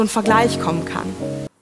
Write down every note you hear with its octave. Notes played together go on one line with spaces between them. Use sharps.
F#2 C#3 A#3 D#4 A#4
C#3 G#3 D#4 A#4 C#5